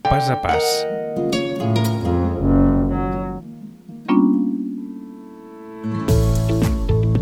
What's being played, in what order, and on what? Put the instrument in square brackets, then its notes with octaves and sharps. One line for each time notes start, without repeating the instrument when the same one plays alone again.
[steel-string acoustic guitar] D3 [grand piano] G5
[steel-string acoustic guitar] A#4 D#5 F#5
[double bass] A2
F2
F#1
F#3
[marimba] G3 A#3 B3 C#4 D4 F4